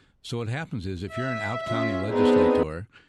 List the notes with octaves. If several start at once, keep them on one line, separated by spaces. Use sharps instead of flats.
E5
C#4 F4 E5
B3 C4 D4 D#4 G#4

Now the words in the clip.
so what happens is if you're an out county legislator